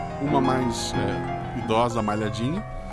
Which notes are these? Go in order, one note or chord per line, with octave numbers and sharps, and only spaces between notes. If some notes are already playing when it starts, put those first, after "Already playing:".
Already playing: F1 F2 D#3 F5 F#5
D#5
A#1 A#2 F3 F5
G#5
A#5
G#5
F1 F2 C3 F3 G#5
G#5
F5
F#5
A#2 F3 G#5